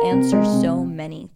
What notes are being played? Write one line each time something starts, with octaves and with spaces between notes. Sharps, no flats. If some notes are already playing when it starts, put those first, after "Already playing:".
Already playing: A#4
C3
G#3
C3